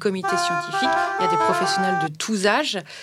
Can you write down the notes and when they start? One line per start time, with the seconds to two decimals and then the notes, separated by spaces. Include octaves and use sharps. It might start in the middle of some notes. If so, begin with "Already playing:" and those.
0.24 G4
0.28 F4
0.73 G4
0.84 E4
0.95 F4
1.07 G4
1.19 A4
1.40 E4
1.51 F4
1.63 G4